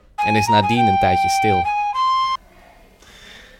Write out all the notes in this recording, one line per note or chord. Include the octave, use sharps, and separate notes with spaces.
G#5
A#5
G#5
G5
G#5
C6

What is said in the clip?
en is nadien een tijdje stil.